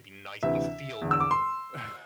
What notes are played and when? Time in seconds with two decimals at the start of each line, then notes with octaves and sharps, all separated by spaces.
0.43 D2 C3 E3 E5
1.01 E2 D3
1.11 E6
1.20 D6
1.31 C6